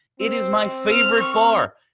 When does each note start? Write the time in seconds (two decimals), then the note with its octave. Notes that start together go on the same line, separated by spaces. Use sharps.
0.20 C4
0.89 F6
1.19 C#6